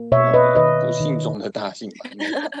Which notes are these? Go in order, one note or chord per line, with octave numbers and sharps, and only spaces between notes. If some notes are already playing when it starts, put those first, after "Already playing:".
Already playing: A#3
B2 C#5 E5
B4 D#5
D#3 B4 D#5
D#3